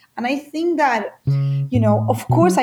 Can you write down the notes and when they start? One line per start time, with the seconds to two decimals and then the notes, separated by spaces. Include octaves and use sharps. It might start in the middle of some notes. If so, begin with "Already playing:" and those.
1.27 C#3
1.75 A2
2.29 B2
2.42 F#3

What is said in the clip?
And i think that you know of course i